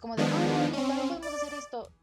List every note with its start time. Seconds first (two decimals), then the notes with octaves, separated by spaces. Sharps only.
0.17 D#3 F3 G#3 B3 D4
0.73 C4 C#4
1.22 D5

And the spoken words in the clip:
como de, ay no, oye, también podemos hacer esto.